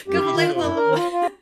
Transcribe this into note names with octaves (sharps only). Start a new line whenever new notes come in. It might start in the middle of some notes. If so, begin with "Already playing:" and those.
F#2 G4
D#3 F4
F4
F#2 E4
A#4
D#3
F4
F4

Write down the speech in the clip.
Por Cavaleiro isso. da Lua.